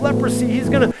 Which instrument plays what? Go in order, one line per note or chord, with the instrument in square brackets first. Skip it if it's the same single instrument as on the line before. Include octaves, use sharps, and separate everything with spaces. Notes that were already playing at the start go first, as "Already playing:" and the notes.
Already playing: [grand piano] A2 E3 B3 F#4 C5
A2 E3 B3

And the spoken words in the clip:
leprosy. He's going to,